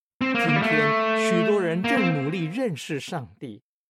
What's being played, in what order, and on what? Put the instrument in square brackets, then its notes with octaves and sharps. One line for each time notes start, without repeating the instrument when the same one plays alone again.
[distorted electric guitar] C4
A#3
A#3
G3
A3
A#3
C4